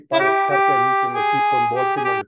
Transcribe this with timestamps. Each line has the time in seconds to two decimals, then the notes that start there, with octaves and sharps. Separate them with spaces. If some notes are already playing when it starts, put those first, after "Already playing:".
0.13 E4
0.19 G4
0.51 G4
1.12 G#4
1.73 G4
1.96 G#4
2.04 G4